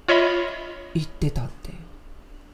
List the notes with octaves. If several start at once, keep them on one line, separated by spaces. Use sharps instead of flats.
F4 C#5 D#5 E5 B5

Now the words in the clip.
行ってたって